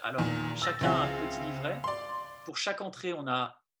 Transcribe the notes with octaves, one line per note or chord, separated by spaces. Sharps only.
E2 A#2 D#3
E6 A6 A#6
C#2 E3 C4 F4 G#4 E5
D5 C6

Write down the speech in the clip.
Alors, chacun a un petit livret. Pour chaque entrée, on a